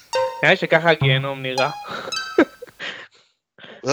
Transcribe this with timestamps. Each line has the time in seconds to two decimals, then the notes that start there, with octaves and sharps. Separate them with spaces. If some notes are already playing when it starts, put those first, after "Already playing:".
0.13 C5 A#5
1.01 C#3
1.58 G#5
2.12 E6 G6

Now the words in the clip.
נראה לי שככה הגיהנום נראה. לא